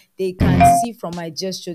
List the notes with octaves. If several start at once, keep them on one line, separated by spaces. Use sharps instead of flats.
E1 F2 C3
F5